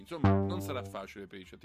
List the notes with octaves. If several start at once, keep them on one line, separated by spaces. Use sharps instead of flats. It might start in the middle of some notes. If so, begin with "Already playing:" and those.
G2